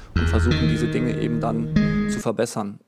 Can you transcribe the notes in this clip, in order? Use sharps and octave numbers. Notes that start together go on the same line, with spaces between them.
E2
D#3
G#3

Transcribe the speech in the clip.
und versuchen diese Dinge eben dann zu verbessern.